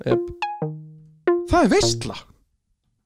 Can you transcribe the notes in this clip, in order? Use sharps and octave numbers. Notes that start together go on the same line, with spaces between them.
F4
G#5
D#3
F4
A#2